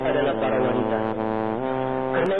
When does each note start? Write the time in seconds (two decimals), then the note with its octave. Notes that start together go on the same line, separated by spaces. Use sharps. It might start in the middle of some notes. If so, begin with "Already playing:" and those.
Already playing: C3
0.31 A2
1.15 A2
1.59 C3